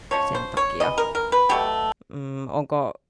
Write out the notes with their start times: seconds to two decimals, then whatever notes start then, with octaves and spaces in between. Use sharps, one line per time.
0.11 F3 G#3 C#4 C#5
0.35 C5
0.57 C#5
0.80 C3 E3 D#5
0.98 A#4
1.15 A#4
1.32 B4
1.49 B2 F#3 A3 G4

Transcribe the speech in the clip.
sen takia. Mm, onko